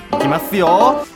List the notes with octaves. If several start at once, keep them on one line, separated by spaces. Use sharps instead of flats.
D4
C#4 D#4
D#4
D4